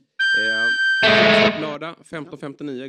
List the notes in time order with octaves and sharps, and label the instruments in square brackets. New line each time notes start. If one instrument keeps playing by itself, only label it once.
[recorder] G6
[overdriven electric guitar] G#3 A3